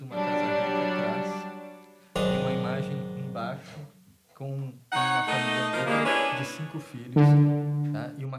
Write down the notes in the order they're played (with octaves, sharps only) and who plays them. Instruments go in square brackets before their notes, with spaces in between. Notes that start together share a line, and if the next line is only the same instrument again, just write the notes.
[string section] F#3 G3 D4
[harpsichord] B1 G#2 D#3 D4 D#5 A#5
[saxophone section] D#4 C#5 F#5
A3 A#3 D#4 D#5
F3 A#4
G3 G#3 A#3
C#4 D4 E4 B4 C#5
[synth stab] D3